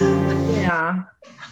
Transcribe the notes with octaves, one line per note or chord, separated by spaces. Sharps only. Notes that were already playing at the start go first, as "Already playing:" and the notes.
Already playing: F#2 D3 F3 G4